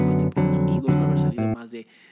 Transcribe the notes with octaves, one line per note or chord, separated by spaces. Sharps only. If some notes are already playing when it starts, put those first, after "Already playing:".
Already playing: F#2 D3 F#3 B3
F2 D3 F#3
F2 D3 F#3
A2